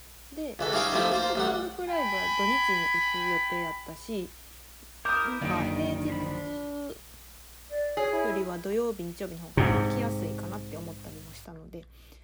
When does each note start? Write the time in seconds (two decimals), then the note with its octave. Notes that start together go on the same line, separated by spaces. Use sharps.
0.59 C#2 E3 A4
0.72 G3 C#4 D#4 E4 F5 G5
0.92 D#3 F3 G3 A3 C4 E4
1.12 A#3 F4 C5
1.35 A1 G3 F#5
1.88 G5 G#5 B5
5.05 E4 A#4 D6 D#6 F6 G6
5.41 F#1 D3 D#3 D7
6.10 F3 B5
7.69 D5
7.97 G#4 C#5
8.11 E4
9.57 G#2 C3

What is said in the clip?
でもともと単独ライブは土日に打つ予定やったしなんか平日よりは土曜日日曜日の方が、まあ、来やすいかなって思ったりもしたので